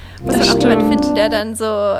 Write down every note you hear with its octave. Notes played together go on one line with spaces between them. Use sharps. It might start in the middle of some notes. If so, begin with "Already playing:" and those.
C2 C3 G3 A#3 F4
D4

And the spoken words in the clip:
muss das man auch stimmt. jemand finden, der dann so